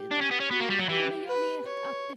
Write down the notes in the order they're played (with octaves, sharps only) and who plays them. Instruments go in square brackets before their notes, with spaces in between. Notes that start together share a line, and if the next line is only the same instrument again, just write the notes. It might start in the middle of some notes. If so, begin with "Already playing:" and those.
Already playing: [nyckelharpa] G4
[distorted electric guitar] D4
C#4
B3
C#4
[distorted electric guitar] B3 [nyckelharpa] F#4
[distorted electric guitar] A#3
G3
F#3
[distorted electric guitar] E3 [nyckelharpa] G4
[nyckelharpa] B4
C#5